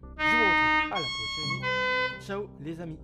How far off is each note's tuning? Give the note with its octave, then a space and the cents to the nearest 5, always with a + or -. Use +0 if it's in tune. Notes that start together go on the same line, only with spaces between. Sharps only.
D#4 -15
C#6 -25
B4 +45